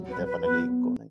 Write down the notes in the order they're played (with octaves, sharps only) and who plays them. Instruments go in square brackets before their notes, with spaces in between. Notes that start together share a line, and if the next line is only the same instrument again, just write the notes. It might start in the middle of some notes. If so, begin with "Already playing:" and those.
Already playing: [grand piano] F#3
[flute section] B4
[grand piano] F#3
[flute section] B4
[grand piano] B3 [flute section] B4
[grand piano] B3